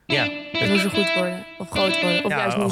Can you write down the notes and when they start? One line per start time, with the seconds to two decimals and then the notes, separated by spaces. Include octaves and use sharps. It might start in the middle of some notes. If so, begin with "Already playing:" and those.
0.10 E4
0.13 D4
0.55 E4
0.65 D4
0.75 E4
0.95 E4
1.76 D4
1.89 E4
2.02 D4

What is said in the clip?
Ja. En hoe ze goed worden of groot worden. Of ja, juist niet.